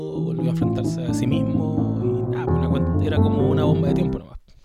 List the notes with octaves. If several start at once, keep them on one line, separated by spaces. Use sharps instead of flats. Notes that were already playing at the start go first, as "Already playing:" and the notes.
Already playing: G4
E3
E3
A1 F4
E3 E4
A1 D4
A1 C4
A1
A1
B2
B2
E2
F2 C4
G1
G1 A3
C3 G3
E3
C2